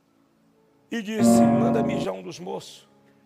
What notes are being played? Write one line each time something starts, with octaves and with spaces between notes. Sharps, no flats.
A#2
F#2
E2
C#3